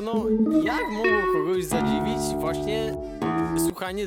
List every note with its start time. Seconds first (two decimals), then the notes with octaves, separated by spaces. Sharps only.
0.13 A3
0.46 D#4
0.66 B5
1.04 F#4
1.71 D2
3.22 E2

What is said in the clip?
no, jak mogło kogoś zadziwić właśnie słuchanie